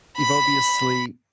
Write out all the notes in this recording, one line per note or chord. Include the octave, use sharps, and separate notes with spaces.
B5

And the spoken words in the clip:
You've obviously